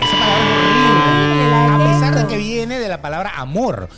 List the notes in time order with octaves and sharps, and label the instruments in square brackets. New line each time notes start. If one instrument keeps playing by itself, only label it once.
[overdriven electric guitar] D3 B5